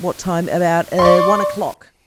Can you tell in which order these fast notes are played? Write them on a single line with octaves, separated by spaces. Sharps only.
C6 C#6 D5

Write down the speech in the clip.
what time? About uh, one o'clock.